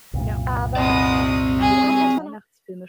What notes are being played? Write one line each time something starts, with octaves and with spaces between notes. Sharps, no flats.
C2 F#2 A#2
G#3 C4 D5 D#6
G#4